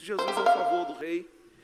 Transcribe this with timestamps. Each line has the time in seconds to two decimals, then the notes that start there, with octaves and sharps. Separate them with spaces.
0.19 C5
0.28 G4
0.37 A#4
0.46 F5